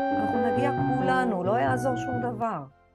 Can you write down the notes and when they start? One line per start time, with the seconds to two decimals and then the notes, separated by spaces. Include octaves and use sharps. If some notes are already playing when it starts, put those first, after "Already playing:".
Already playing: C#4 G5
0.11 G2
0.33 B3
0.56 B2
0.78 C#2
1.00 F#3
1.22 B3
1.45 B2
1.67 B1 F#5
1.89 A2
2.12 B1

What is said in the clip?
אנחנו נגיע כולנו, לא יעזור שום דבר.